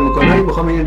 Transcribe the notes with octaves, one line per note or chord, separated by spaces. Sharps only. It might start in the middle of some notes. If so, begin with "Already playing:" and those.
Already playing: C5
A#2 F3 G#3 C4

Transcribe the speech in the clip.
می‌کنن. این می‌خوام این